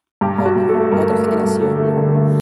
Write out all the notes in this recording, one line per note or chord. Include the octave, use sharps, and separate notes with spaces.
G2 G4
G2
F#4
G2
A4
A3
G2 A#4
A3
A3
G2
D3 A4
A3
A#4
D3
A4
A3